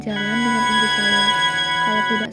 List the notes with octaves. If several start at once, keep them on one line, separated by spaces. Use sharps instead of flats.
F#5 B5 G#6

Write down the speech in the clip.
jalan dengan ibu saya. Kalau tidak